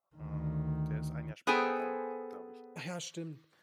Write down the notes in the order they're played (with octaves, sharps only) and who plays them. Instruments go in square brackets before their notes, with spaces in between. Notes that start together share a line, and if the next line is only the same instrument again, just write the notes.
[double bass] D2 D#3
[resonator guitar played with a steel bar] B3 G#4 A4 C5 G5 G#5